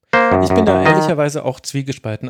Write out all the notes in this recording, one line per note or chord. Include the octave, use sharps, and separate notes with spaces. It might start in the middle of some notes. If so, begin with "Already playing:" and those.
A#3 C5
F#2
F#2
F#2
D#3 D#5